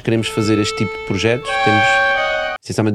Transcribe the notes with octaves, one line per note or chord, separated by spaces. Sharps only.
A4
C#5 G5
D#5 F#5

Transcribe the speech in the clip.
queremos fazer este tipo de projetos, temos essencialmente